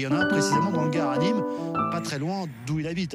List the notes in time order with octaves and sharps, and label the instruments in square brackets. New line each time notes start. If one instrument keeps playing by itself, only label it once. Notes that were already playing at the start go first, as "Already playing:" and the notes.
[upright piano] D4
F#6
G3
A2 B5
B3
D4
B3
D4
E3
E6
A2 D6